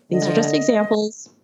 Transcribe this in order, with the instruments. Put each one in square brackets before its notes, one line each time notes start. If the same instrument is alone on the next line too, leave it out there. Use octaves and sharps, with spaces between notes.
[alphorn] D3 [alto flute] D#5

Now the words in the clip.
These are just examples.